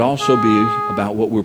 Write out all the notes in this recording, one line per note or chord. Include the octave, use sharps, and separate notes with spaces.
G#4